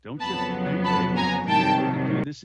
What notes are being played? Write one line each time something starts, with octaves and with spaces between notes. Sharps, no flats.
F2 C#3 F#3 B3 A5 B5
A5 B5
G#5 A#5
C2 C3 D#3 F#3 G5 A5